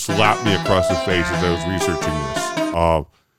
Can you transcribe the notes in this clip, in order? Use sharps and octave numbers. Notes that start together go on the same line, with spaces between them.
E3
F#4
E3
E5
C4
F3
E3
G4
A3
F4
D#4